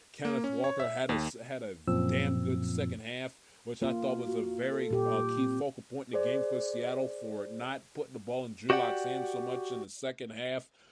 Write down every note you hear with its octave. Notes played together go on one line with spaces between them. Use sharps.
A#3
C#4
C#5
E5
D#2
F#2 A#2 F3 C4 E6
A#3 F4
F#4
A4
A#2 G4
C4
G#4 C5 D5
F#4 G4 D5 D#5 F#5 G5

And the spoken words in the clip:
Kenneth Walker had a had a damn good second half, which I thought was a very uh, key focal point in the game for Seattle for not putting the ball in Drew Lock's hands so much in the second half.